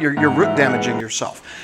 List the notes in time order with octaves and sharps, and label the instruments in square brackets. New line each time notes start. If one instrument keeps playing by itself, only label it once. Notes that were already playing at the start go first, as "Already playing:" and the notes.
[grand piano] G#2 [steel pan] F#5
[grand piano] E3
[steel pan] E5
[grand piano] G#3
[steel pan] F#5
[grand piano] B3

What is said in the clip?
You're, you're root damaging yourself